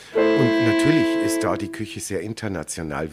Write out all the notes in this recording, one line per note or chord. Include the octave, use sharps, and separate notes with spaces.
A3 E4 A4 C5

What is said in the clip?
Und natürlich ist da die Küche sehr international.